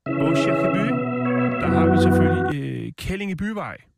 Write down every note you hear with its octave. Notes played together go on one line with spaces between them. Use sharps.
C#3 E3 C#4 E5
E5
B2 B3
C#5
E5
E5
F#2 E3 B3 F#4
F#4